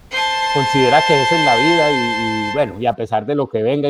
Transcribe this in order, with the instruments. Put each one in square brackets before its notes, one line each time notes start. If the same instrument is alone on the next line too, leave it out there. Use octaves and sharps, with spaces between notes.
[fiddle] C5 A5